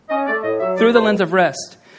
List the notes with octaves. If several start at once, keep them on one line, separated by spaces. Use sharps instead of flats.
C#4 D#5
A3 D5
A2 D#5
F#3 E5
C2 D5
B2 C5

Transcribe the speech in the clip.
Through the lens of rest.